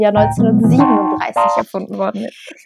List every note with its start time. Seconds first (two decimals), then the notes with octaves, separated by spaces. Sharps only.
0.16 C#2 A2 G5 A#5
0.37 B2 F#3 G#3 B3
0.64 A#2 D#3 E3 B3
0.78 D#4 F#5 G5 A5 C6 C#6
1.36 D5 F5 A5 A#5 C6 D#6